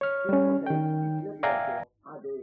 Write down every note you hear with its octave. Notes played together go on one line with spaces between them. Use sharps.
C#5 F6
G3 C#4
D#3 G5
D5 E5 F5 G5 G#5 A#5